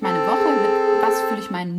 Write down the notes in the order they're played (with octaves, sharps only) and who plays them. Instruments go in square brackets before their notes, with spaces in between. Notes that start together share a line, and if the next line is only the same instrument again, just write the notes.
[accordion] C4 A4
[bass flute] G#4